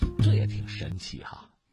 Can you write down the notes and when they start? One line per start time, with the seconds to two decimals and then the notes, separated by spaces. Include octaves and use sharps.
0.02 F4
0.19 G#2